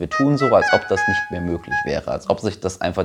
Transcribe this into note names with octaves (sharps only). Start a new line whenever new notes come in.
D#5
E5
G#5
F#5
G#5
G#5